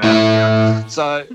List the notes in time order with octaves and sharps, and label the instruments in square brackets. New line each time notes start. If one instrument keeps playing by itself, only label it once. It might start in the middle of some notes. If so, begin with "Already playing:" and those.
[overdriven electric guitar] A2 E4